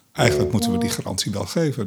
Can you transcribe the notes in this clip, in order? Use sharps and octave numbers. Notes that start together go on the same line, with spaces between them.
D2
A#3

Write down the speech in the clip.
eigenlijk moeten we die garantie wel geven.